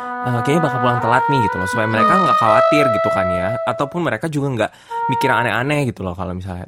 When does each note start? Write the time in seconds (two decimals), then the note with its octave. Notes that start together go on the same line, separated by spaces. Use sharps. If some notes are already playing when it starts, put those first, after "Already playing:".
Already playing: B3
1.00 A#4
1.49 B4
1.97 D#5
2.46 E5
4.91 A#4